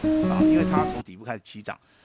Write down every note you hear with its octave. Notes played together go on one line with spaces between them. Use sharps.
D#4
F#3
D#4
F#3
F#4